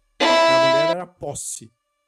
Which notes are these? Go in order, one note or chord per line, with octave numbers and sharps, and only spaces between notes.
E4